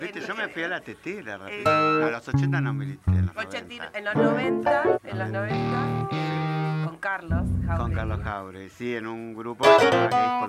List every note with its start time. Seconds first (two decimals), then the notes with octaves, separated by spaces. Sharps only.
1.66 D#3 E6
2.34 C#3
3.07 F#2
4.15 D3 A3 C#4 D4 A#4 D5
4.43 A3 F4
4.66 D5 F5 A5
4.85 F#4 G#4 A4 C#5 D#5 F#5
5.12 A2
5.50 D#2 A#2 G4
6.13 D#3
7.30 F1 C2 F#2 B3
9.63 D4 E4 G#4 E5
9.78 C#4 A#4 E5 F#5
9.92 A#2 F3 C4
10.11 B3